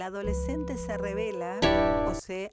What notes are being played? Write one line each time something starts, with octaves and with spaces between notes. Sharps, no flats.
C#2 F3 B4
D1 F#2 D4 E4 G4 C#5 D5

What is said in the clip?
adolescente se revela o se